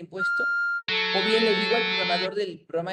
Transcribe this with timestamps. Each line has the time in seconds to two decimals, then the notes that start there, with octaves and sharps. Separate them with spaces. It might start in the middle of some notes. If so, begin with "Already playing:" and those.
0.19 F6
0.89 F#3 A4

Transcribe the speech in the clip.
impuesto? O bien le digo al programador del programa